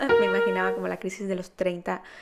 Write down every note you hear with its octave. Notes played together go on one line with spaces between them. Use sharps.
A#4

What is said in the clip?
me imaginaba como la crisis de los 30